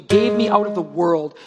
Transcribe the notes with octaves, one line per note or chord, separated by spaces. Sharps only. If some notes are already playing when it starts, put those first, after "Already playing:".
G#3